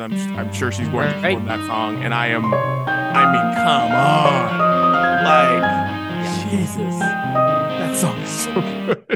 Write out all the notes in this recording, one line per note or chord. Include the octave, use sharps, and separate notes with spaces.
G3
G2
G2
D#3
G3
G2
D#4
D#4
C3
D#4
C3 C6
C#5 C#6
C3
D#4 G5 G6
F3
D#6
F5 F6
A#3
A#3 F5 F6
D#4
F5 F6
F3
F3 C#5 C#6
F3 F6
D#5 D#6
C4
D#6
F3 F5 F6
G#6
G6
F3 F6
D#5 D#6
C4
G2 G#5 G#6
D#4
F3
G2
G#3
F3
G#3 G5 G6
C3
D#5 D#6
D#3
C4
G#3
D#3
A#3
G3